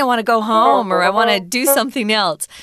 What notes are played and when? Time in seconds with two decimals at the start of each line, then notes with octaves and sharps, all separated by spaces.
0.53 E4
0.64 A#3
0.73 G3
0.91 E3
1.04 G3
1.16 A#3
1.67 C#4